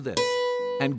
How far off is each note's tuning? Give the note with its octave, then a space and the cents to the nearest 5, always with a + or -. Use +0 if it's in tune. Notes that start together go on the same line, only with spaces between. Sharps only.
B4 -5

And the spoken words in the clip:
this and